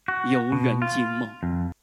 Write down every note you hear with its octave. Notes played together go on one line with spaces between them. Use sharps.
F#4
B2
F4
F2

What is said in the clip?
《游园惊梦》。